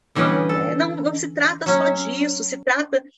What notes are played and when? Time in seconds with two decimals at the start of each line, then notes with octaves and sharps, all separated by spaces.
0.15 D3 E3 G3 C#4 B4 D#5
0.49 A4
1.66 F#3 C#4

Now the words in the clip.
Né? Não, não se trata só disso, se trata